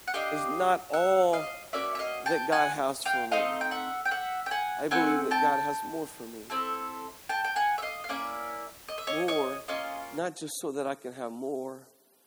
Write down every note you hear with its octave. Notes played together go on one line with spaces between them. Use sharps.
F#5
D4 G4 D#5 F5
E5 F#5
D#5 F5
A#3 C#4 F#4 D5 E5
E5
D#5 F5
G5 A5
F#5 G#5
F5 G5
A3 C4 D#4 D#5 F5
G5
E5 F#5
G5
E5 F#5
G5
F#5 G#5
A3 C4 E4 F#5 G#5
G5 A5
C4 E4 A4
G5 A5
G5
F#5 G#5
E5
D#5 F5
F5
A#3 C#4 E4 D5 E5
D#5
E5
C#5 D#5
C#5 D#5
A#3 C#4 F4 D#5 F5